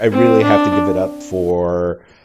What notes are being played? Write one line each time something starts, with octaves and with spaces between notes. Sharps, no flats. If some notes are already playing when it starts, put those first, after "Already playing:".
C4
D4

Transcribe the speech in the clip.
I really have to give it up for